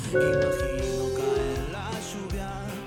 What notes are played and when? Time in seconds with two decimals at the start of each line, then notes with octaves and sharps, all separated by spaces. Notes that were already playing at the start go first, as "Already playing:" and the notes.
0.13 D3 F#4 C5 C#5 F#6
0.81 G4
1.16 F4 G#4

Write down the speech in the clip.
Imagino caer la lluvia,